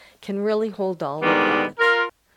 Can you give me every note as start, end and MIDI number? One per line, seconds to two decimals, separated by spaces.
1.21 1.64 44
1.21 1.64 50
1.21 1.64 51
1.21 1.64 55
1.21 1.64 59
1.79 2.03 65
1.79 2.03 70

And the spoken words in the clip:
can really hold all of that.